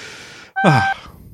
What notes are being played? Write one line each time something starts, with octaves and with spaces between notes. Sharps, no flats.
G5